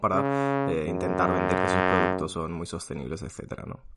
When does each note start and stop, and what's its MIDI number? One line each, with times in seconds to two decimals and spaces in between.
0.14 0.75 49
0.86 2.41 42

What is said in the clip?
Para eh, intentar vender que sus productos son muy sostenibles, etcétera, ¿no?